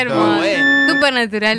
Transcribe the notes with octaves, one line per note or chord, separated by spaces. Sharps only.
E4
C#4 A6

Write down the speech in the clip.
hermoso. bueno. Súper natural.